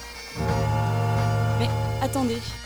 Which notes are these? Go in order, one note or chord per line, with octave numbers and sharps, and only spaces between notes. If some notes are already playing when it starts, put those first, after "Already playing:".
D#2 A2